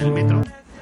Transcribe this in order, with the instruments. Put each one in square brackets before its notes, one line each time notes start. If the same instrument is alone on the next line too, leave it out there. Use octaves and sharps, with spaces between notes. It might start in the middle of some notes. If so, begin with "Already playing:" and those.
Already playing: [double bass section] D3
A2